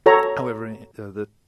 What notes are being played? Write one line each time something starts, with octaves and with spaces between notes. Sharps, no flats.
F#4 A4 C#5 A#5